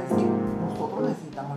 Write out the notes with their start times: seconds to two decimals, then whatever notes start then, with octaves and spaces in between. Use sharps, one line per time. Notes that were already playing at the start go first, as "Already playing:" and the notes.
Already playing: C3
0.10 G#2 F3 A#3
0.97 D#3 C4 G#4 C5